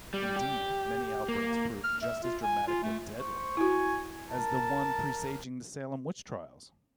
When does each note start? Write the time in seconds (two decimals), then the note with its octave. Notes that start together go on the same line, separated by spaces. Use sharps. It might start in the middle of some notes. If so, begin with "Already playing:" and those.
0.14 G3
0.36 G4
1.29 A#3
1.84 F6
2.02 E5
2.23 F4
2.43 G#5
2.67 F4
2.83 A3
3.20 C5 C#6
3.57 E4 F#4 G#5
4.30 A#4 A5